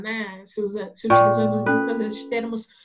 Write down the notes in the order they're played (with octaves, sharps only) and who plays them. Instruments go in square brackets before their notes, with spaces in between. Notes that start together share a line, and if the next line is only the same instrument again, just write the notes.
[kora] A#2 [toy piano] G5 C#6
[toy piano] C#4 A4 [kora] B4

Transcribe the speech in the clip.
né? Se, usa, se utilizando muitas vezes termos